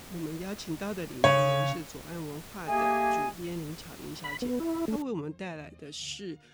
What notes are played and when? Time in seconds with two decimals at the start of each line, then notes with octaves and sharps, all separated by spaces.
1.24 C#3 C#5
2.67 A3 A#3 G4 G#4 D#5 G#5
4.24 B5
4.42 B3
4.60 E4
4.88 A3